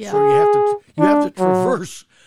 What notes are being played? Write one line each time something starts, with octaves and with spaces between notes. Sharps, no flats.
G#4
D4
F#3